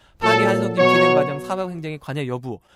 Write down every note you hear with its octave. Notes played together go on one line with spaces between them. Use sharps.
A#2 F#3 A4
B2 F#3 C#5